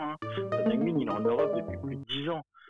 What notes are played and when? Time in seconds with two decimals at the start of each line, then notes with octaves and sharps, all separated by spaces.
0.22 A2 D5
0.37 G3
0.52 A#2 D#5
0.66 A3
0.81 A#3
0.96 D3
1.10 A2 D#5
1.25 A#3
1.39 G#3 D5
1.53 E3
1.68 F#2
1.83 C#3